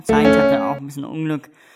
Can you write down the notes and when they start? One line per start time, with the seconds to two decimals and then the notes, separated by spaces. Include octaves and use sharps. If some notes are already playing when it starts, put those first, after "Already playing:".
0.09 A3
0.25 C#4